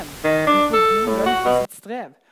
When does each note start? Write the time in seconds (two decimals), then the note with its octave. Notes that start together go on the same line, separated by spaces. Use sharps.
0.24 D#3
0.47 D4
0.73 A4
1.07 A2
1.26 F#4
1.45 B2